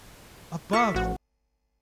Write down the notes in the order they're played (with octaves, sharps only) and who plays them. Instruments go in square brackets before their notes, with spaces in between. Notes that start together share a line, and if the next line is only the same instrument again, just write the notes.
[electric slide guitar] F4 A4 E5 [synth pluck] C#6
[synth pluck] A1 F#4 [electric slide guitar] F3